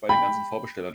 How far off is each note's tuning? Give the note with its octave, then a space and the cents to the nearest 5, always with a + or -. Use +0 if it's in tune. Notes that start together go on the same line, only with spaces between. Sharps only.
G5 +15 B5 +5